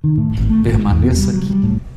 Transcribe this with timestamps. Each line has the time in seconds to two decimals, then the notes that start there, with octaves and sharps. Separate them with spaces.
0.04 D#3
0.18 A2
0.37 G#1
0.50 A3
0.63 G#1
0.77 G#3
0.91 E2
1.04 B3
1.19 G3
1.33 F#3
1.50 G3
1.64 A2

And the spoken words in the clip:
Permaneça aqui.